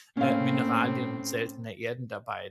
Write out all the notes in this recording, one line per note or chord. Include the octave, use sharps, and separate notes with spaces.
A2 A#3 C4 C#4 F5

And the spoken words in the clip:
äh, Mineralien und seltene Erden dabei.